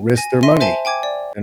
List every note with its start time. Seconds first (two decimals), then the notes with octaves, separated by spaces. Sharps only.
0.16 G#5 A#6
0.43 E5 C6 A#6 D#7
0.60 C5 E5 G#5 A5 G7
0.85 G5 G#5 D6 G#6
1.03 D5